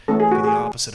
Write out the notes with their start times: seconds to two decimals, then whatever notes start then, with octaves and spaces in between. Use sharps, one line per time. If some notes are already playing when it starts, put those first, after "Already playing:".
0.08 E3 A3 C#4 A4
0.20 G#4
0.32 F#4
0.44 G#4